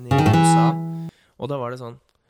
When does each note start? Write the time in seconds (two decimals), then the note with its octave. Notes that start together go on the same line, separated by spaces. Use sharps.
0.11 C#3
0.18 D#3
0.26 A2
0.33 E3